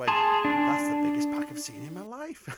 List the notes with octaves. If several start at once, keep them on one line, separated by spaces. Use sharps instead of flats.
G#4 A5 C6
D4